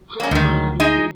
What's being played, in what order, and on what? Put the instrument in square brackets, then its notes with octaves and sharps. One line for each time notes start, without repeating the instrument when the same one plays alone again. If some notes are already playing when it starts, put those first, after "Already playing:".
[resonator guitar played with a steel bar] A#3 C#4
[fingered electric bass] D2 [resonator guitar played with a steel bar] G#2 D#3
[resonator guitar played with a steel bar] G#3 D#4